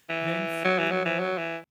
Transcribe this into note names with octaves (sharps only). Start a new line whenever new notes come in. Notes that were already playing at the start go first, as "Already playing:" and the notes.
E3
F#3
E3
F#3
E3
F#3
E3